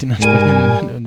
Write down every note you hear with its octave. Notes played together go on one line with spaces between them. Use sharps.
G3 A#4 G#5